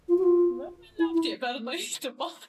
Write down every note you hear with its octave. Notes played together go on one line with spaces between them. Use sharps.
F4
F#4
F4
E4
E4